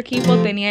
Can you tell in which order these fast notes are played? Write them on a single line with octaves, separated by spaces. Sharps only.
C3 C4 F4 F3 A3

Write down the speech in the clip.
equipo tenía